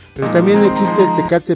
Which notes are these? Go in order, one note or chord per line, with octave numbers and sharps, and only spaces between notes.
A#2 F3 G#3 D#4 D#5
D#3 G#3 C4 D#4 A#5
C6
A#5
F3 G#3 D#4 C6
A#5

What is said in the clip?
pero también existe el Tecate